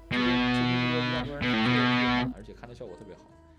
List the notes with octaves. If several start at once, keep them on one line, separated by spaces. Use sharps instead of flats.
B2
B2
A2
B2